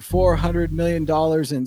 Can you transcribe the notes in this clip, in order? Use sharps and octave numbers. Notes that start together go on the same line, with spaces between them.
F#1 F#2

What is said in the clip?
$400 million in